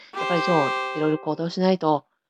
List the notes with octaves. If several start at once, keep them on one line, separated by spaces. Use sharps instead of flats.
G4 C5